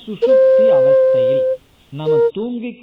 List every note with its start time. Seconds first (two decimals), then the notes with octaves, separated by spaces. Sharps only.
0.22 A#4
0.27 C5
2.06 A#4